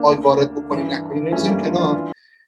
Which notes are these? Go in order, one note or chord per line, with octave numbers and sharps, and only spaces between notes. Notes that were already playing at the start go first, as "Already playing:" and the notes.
Already playing: A#3 D4
D2 D3
G2 E3
G2 E3 A3 C#4
G3 A#3
D4 F4
D4 F4
E3